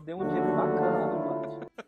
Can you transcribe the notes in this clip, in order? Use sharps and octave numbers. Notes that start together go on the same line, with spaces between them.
D#2 D3 F#3 A3 F#4
F4
E4